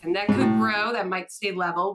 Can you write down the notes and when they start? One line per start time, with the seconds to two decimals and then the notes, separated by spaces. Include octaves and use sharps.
0.29 G#2
0.35 B2
0.41 A2